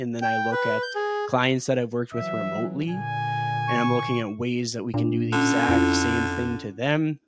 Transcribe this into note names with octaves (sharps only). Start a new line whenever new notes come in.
G5
B4
G6
G#4
E3 F#3 E5
A#2 D3 G#5
C#6
A#2 D4
D3 C#4
F2 C#4 E4 F4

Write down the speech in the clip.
And then I look at clients that I've worked with remotely and I'm looking at ways that we can do the exact same thing to them